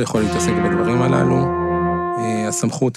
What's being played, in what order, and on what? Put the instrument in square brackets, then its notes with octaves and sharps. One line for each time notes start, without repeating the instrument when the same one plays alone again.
[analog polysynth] E2 F3 [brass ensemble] F4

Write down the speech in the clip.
יכול להתעסק בדברים הללו, הסמכות